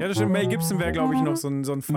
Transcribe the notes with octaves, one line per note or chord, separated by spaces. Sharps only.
A2
F#3
B2
E3
D#3
D#2
C4
C4
E4